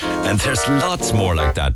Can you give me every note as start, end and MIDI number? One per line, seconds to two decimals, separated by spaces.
0.02 0.34 41
0.02 0.34 44
0.02 0.34 63
0.02 0.34 65
0.02 0.34 85
0.02 0.34 89
0.43 0.53 44
0.43 0.53 72
0.43 0.53 73
0.43 0.53 86
0.43 0.53 88
0.56 0.87 70
0.56 0.87 74
0.56 0.87 76
0.56 0.87 78
0.99 1.27 46
0.99 1.27 50
0.99 1.27 54
0.99 1.27 58
1.39 1.50 67
1.39 1.50 69
1.39 1.50 72
1.39 1.50 74
1.39 1.50 78